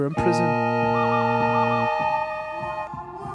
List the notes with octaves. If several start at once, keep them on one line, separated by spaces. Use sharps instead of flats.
A#2 A#4 D#5 G#5 A5